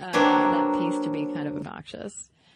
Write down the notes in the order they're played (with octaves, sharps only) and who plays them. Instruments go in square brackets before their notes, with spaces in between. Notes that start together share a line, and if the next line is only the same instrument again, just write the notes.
[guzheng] F#3 A#3 C4 D4 B4 C#5